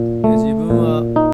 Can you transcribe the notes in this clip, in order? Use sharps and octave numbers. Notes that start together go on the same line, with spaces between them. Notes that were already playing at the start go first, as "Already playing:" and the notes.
Already playing: A#2
A3
A#2
D#4